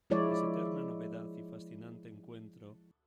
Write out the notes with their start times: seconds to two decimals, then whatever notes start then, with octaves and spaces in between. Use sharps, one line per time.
0.10 F3 G#3 E4 C#5 D5